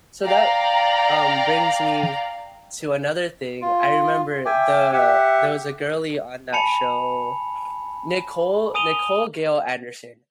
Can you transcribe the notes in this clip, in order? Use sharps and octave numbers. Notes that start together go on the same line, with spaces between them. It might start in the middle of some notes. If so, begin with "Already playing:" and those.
D5 F5 G5 A#5
F4
E5 G5 G#5 D6
G4 E5 F#5
G#5 A5 B5 C#7 F7
G#5 D#6 D#7 F7 G7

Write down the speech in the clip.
So that um brings me to another thing. I remember the there was a girlie on that show, Nicole Nicole Gale Anderson.